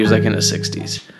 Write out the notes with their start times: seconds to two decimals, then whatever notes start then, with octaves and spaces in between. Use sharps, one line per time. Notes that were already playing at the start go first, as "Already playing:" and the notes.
0.04 G#2 D#3 F#3 G#4 G#6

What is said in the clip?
was like in his 60s.